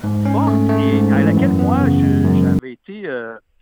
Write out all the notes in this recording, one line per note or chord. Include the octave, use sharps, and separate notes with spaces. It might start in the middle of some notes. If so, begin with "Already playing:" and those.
G#2
C#4
A3
A3
G#2
E3
F#2
B3
C#3
G#3
F#2